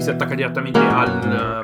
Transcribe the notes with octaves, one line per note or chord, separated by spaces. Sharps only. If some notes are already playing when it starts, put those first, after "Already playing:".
Already playing: B2 E3
E3 G#3 A#3 C#4 F#4
A#2
F#2
G#2
A#2